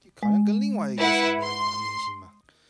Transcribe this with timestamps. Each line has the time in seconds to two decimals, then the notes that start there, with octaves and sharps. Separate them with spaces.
0.23 G#3
0.99 E4 B4 F#5
1.42 C6